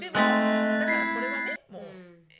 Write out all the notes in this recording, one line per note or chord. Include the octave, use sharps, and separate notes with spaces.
G#3 A3 C4 D#4 D#5 F#6 A6 B6
E4 G#6 B6 C7